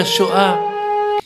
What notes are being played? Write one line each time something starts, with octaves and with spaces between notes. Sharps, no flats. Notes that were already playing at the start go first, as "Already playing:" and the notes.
Already playing: A#4
G#4
G#4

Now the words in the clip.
השואה,